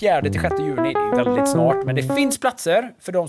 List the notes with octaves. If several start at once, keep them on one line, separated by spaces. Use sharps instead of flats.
G2
E2
G4
E4
G#4
B3
B3
C#4
E3
G4
C3
C#4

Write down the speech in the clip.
4 till 6 juni, det är ju väldigt snart, men det finns platser för de